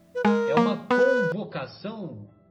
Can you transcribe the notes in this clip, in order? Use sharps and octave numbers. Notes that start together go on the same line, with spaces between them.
B4
G#3 A#4
A#3
B3 B4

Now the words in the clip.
é uma convocação,